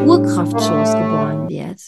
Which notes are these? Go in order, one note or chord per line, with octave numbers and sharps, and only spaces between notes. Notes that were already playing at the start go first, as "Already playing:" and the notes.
Already playing: A2 G3 D4 G4
A#3
A3